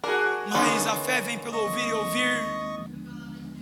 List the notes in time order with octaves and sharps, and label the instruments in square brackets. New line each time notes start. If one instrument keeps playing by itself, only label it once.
[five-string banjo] D4 [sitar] F#4 G#4 A#4
[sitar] D3 A#3 [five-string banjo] G#3 B3 C#4
[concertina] D#5 C#6 D#6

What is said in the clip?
mas a fé vem pelo ouvir e ouvir.